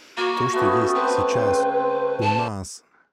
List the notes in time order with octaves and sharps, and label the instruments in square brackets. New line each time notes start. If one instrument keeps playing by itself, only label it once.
[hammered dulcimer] A#3 [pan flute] F#4
[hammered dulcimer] A3 B3 C#4
[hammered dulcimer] C4 C5 [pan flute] B4
[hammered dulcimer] C#3 C4 G5
[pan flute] A5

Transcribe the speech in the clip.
то, что есть сейчас у нас